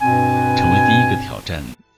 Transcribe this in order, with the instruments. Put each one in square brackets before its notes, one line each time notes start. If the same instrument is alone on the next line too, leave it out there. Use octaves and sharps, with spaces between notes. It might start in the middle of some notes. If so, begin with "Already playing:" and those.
[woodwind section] G2 B2 C4 G#5